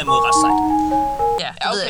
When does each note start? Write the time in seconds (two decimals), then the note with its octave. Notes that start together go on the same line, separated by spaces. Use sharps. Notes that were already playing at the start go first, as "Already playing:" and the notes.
0.07 A#4 G#5 C#6
0.29 G#5 C#6
0.35 D#4
0.41 G#5
0.49 F#5 A#5
0.63 D#4
0.70 G#5
0.91 C#5 G#5
1.19 A#4 G#5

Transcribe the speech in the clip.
anden måde ret sejt. Ja, det Ja, ved jeg.